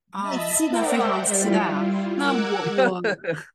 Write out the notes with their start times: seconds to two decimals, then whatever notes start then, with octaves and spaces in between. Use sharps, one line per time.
0.21 D#5 E5 A5 B5
0.74 A#4 C5 D5 E5 F#5 G5
1.39 G3 E4 F4
2.16 A#4 F#5 D6 E6 F#6 G#6